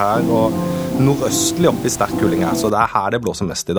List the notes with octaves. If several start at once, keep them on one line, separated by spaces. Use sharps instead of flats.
F2 C3 E3 A3 C4
G1 F2 C3 F3 C4
C2 B2 G3 D4
A2 E3 G3 B3 F4
E2 B2 G3
B1 A2 F3 B3
B2 B3 E4